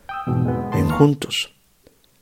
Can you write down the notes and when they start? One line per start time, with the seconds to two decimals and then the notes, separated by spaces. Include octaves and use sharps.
0.09 G5 D#6 E6
0.27 E2 G#2 B2
0.46 G#3 B3
0.72 D#2 D#4 A5 C6
0.90 F5 A#5 C#6 F6